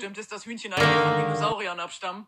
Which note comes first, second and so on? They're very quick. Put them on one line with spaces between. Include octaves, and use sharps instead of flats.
D3 A#3 D#3